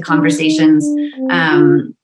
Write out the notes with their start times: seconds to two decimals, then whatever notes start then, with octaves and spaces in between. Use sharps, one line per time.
0.10 D4
0.45 D#4
0.80 D4
1.16 C4
1.51 F4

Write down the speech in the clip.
conversations um,